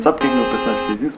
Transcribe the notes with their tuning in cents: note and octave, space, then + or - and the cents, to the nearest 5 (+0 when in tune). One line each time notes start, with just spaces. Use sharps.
C4 +0 G#4 -15 C5 +10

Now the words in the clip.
Sabe por que que meu personagem fez isso?